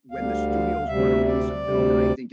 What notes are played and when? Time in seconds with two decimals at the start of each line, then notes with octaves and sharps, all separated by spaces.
0.11 D2 D3 G3 F5
0.50 F5
0.88 D2 C3 G3 E5
1.26 D5
1.64 D2 C3 G3